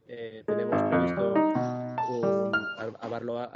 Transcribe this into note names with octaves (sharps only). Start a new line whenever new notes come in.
G#3
G#1
F2
G3
D#4
B2
A5
G3
F6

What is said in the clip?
Eh, tenemos previsto un,